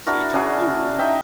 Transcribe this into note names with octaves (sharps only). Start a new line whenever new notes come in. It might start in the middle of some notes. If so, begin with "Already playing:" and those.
D4 E4 F#4 A#4
C#3 D4 F#4 G#4
D#4 E5 G5